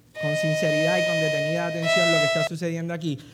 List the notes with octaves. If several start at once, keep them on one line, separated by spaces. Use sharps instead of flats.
D#5
E5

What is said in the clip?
con sinceridad y con detenida atención lo que está sucediendo aquí,